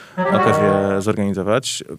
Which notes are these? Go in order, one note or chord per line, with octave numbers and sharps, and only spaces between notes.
F#3
G4
G3
F#4
D#3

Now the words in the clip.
okazję zorganizować.